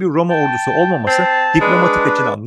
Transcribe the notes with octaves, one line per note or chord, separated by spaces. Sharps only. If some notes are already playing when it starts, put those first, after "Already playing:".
G5 A5
C4 A5
G#3 D4 B4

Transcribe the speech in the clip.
bir Roma ordusu olmaması diplomatik açıdan